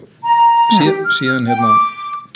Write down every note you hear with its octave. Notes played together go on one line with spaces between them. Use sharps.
A#5
G4
F6
G5
D6